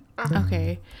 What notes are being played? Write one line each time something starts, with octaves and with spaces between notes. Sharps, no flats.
D3
E3
F#2